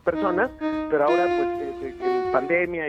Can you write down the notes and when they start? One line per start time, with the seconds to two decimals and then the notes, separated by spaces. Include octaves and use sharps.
0.15 D#4
0.62 D#4
1.08 F4
2.01 F#4